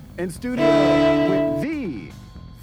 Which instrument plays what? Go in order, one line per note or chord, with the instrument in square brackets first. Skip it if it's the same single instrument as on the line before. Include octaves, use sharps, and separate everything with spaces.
[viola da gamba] D3 E4